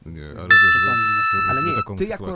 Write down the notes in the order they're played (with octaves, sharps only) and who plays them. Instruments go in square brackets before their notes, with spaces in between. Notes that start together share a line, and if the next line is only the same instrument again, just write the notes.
[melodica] E6 [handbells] A6